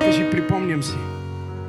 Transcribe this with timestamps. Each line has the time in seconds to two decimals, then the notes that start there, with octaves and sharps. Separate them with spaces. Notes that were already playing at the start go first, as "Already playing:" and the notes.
0.01 D#4